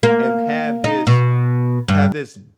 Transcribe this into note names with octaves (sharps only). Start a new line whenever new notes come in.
A#3
D#4
B2
G2